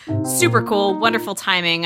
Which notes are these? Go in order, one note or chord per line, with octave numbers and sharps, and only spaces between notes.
G#2 C3
C4
A#2 A#3
A#3
D#4
D#4
A#2